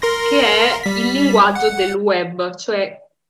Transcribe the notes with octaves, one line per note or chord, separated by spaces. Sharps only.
A#4 C6 A#6
G3 B6
F#5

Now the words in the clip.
che è il linguaggio del web, cioè